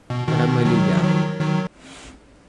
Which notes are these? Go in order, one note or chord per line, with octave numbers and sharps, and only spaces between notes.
B2
B2 D#3
D#3 F#3
F3
D#3 F#3
D#3 F#3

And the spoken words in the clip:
Рамалиягу.